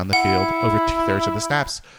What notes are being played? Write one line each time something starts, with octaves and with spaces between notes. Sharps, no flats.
E4 F#5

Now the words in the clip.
on the field, over two thirds of the snaps,